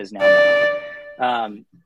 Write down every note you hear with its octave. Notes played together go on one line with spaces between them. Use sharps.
D5